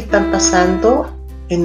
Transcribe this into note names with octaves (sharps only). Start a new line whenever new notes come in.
E4